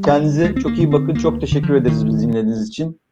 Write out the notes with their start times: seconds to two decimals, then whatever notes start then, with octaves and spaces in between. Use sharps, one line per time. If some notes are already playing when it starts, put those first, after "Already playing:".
Already playing: G3
0.08 D3
0.43 D2 G#3
0.56 C4
0.67 A#3
0.80 D3
0.91 C4
1.15 D2 A#3
1.52 D3
1.63 F3
1.87 D2 D#3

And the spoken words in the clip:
Kendinize çok iyi bakın. Çok teşekkür ederiz bizi dinlediğiniz için.